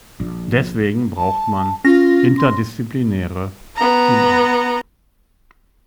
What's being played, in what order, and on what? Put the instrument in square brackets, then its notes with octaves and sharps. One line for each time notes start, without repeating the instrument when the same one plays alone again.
[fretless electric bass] A#1
[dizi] A5
[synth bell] C#4 A#6 [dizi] F4
[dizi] C6
[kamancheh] B3 A#5